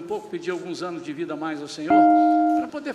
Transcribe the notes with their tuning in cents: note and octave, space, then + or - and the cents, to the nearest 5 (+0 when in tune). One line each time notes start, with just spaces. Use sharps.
D#4 +0 F5 +0